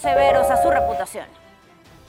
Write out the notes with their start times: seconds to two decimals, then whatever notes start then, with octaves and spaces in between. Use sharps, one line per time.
0.04 F5
0.16 C#5
0.29 D#5
0.41 G5
0.53 F5
0.65 C#5
0.78 F5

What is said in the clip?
severos a su reputación.